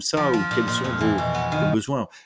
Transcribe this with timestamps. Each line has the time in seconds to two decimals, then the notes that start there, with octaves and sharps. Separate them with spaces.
0.17 F3
0.34 F3
0.51 A#2
0.68 A#2
0.84 F2
1.01 E3
1.18 B2
1.35 B3
1.52 D#3